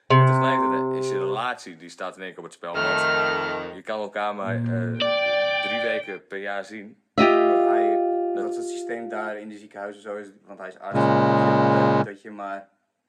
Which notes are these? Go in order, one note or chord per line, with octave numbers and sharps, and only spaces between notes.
C3
F2 D#3 A3 F6
A#2
D5 G5
F4 G4 D#5 E5
A#2 C#3 G#3